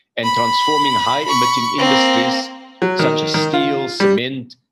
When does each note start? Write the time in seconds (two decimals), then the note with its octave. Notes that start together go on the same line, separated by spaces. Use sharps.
0.24 B5
1.26 B5 C#6
1.79 A#3 C4
2.82 F#3
2.99 D#3
3.34 D#3
3.54 F4
4.00 G3